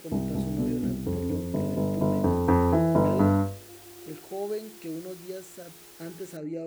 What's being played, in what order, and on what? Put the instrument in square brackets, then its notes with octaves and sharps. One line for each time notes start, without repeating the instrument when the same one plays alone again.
[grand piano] C2
C2
B2
C2
F2
F2
G1
G1
G1
F2
F2
E3
G1
G2